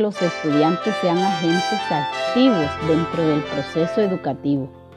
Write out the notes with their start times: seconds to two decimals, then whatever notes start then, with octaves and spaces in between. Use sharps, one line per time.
0.15 A3 C4 G4 D5
0.49 C4 E4 G4 E5
0.80 C4 G4 D5
1.13 G3 D4 G4 G5
1.46 A3 E4 G4 G5
1.78 G3 D4 G4 A5
2.11 C4 G4 E5
2.45 G3 E4 G4 E5
2.77 G3 E4 G4 A4
3.10 A3 C4 G4
3.43 G3 D4 G4 D5
3.74 A3 C4 G4 E5